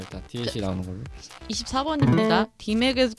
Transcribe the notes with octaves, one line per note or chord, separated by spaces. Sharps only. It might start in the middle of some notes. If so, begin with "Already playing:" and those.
C#3
B2
E3
A3